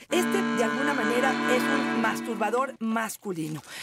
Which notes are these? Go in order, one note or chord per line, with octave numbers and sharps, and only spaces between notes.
D3 A#3
A#3 E4 F#4